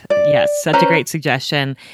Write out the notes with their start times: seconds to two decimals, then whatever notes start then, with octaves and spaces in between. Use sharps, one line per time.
0.10 D5
0.73 C#4 B4 C5 A#5